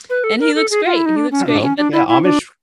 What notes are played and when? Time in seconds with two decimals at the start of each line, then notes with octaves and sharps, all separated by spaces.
0.10 B4
0.24 A4
0.40 A#4
0.55 A4
0.71 G#4
0.86 F4
0.96 E4
1.06 D#4
1.16 D4
1.31 C#4
1.47 D4
1.62 C#4
1.77 D4
1.93 E4
2.08 E4
2.23 D4